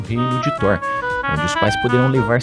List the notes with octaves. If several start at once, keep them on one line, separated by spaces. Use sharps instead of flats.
D#4
E5
C#4
C#5
B4
C#4
D4
E4
G5
B3
A#4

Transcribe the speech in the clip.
Reino de Thor, onde os pais poderão levar